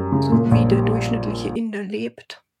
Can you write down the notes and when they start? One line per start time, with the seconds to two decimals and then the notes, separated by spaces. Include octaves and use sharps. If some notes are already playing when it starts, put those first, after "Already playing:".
Already playing: F#2 G3
0.12 C#3
0.32 A#2
0.51 A#1
0.71 G3